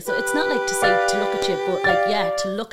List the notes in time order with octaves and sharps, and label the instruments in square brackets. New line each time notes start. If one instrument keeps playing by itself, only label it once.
[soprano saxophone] G4 [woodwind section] B4
[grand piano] D5 F5 A6
[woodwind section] D5 [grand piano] F5 A6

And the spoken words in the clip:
So it's not like to say to look at you, but like yeah, to look